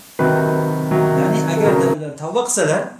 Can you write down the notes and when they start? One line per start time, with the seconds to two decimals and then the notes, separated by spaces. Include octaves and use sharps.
0.19 C3 D#3 F#3 B4
0.91 C3 D#3 F#3
1.57 A4
1.64 C#3 F#3 A#4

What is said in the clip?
ya'ni agarda ular tavba qilsalar